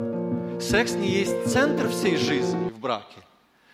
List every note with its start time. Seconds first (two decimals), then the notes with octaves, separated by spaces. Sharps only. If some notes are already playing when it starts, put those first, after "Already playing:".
Already playing: A#2 A#3 C#5
0.13 F3
0.32 A#2
0.51 A#3
0.69 A#2
0.89 F3
1.08 A#2
1.26 A#3 C5
1.46 A#2
1.51 A4
1.65 F3
1.77 F4
1.83 A#2
2.03 A#3 F#4
2.21 A#2
2.27 F#4
2.40 F3
2.54 F#4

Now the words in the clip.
Секс не есть центр всей жизни в браке.